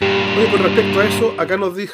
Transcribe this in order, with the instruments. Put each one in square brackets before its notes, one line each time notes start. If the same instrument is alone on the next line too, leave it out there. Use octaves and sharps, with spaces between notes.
[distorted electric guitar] G2 A#2 [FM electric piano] G4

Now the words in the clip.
Oye, con respecto a eso, acá nos,